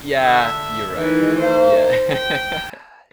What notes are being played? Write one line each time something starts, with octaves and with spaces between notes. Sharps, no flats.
D3 E5
D#3 E3
C5
G5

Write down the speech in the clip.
yeah you're right You know. yeah